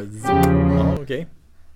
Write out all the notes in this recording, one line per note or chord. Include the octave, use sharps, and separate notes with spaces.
E2 C#3 F3 G4